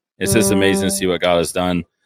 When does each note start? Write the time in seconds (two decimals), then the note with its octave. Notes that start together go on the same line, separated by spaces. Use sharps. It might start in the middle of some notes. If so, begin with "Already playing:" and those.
0.24 G3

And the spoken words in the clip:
it's just amazing to see what God has done